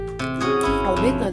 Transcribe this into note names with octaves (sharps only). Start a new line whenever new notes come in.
C3
C#4 F#4 G#4
C#4 E4
F2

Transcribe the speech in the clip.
Ali bitno je